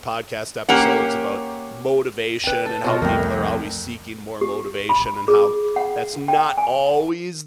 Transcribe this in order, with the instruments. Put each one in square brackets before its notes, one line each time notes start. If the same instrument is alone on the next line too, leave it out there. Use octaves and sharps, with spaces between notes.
[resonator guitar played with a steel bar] A#3 C#4 G4 F#5
B4 G5
A4
[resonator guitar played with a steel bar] B2 F4 [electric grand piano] C#5 D#5
[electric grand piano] C2 A3 G5 [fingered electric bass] F2 [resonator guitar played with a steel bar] A#4
[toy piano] G4
B5
G#4
F#5
G5
G#5